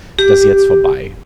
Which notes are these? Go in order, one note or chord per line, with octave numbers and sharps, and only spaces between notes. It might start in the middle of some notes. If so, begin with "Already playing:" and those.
G4